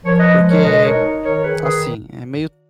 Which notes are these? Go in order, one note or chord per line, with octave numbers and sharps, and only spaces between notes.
F3 A#4 C#5
B4 D#5
G#3
A#4 C#5
B2 B4 D#5
A#4 C#5
D#4
D#3 A#4 C#5
G#4 B4
D#3
G#4 B4